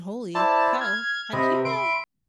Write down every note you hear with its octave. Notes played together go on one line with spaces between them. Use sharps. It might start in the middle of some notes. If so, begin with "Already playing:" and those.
E4 C5 D5 A5
F6 G#6
C3 D#5 B5
E5 B5 C6 D7